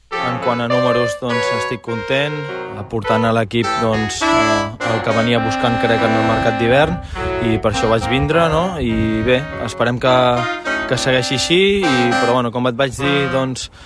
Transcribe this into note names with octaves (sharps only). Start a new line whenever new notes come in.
C#3 F3 G4 A4
A4 B4
C5 D5
B2 F#3 B4 C#5
A#4 C5
C3 D#3 F#3
A4 B4
A2 E3 G4 A4
F#4 G#4
D4 E4
A#2 F#3 C4 D4
C#4 D#4
C4 D4
A2 E3
A2 F#3
A#3 C4
A#3 C4
C3 F3 C4 D4
C#4 D#4
C#3 F#3
D4 E4
D#4 F4
A2 F#3 C#4 D#4
C4 D4
C#3 F3 A#3 C4
C4 D4
C#3 F3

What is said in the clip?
En quant a números, doncs, estic content, aportant a l'equip doncs, el que venia buscant, crec, en el mercat d'hivern, i per això vaig vindre, no? I bé, esperem que, que segueixi així, i, però bueno, com et vaig dir, doncs,